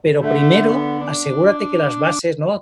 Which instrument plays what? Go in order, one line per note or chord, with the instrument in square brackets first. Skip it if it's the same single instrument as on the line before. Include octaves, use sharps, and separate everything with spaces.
[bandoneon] D3 [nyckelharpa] A3
[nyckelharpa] B3
D4